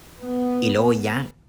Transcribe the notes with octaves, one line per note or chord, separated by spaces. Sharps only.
B3